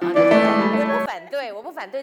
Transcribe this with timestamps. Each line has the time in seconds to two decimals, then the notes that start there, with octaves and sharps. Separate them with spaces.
0.01 F3
0.15 E3 D5
0.31 A3
0.45 G#3
0.59 G3
0.73 A3
0.88 C#5